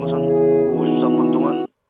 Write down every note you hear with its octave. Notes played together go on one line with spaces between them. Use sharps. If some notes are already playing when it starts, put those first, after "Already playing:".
Already playing: E2 C#3 E3
G#4
C#3 E3 B3 D#4 F#4